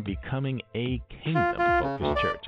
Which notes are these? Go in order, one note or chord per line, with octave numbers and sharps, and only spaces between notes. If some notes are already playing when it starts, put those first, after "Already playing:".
F4
F4
C#3
D2
D5